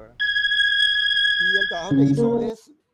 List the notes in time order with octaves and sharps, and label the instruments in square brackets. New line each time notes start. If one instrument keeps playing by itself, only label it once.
[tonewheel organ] G#6
C#3
A#3